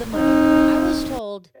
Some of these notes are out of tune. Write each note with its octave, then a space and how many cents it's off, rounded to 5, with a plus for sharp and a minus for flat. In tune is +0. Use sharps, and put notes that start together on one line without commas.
C4 +45 D#4 +0